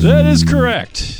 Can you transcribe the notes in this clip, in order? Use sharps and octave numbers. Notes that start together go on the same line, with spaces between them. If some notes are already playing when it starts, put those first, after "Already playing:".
Already playing: E2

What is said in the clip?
That is correct.